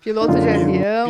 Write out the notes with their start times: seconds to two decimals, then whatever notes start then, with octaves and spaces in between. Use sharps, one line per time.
0.21 D#4
0.28 F#1 F#2 D3 F4